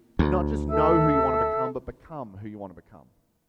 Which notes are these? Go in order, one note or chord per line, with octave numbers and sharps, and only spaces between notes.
D2
A4 E5 E6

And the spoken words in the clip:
not just know who you want to become, but become who you want to become.